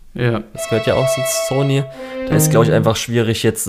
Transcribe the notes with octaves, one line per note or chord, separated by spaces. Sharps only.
E5 C#6
C4
D#3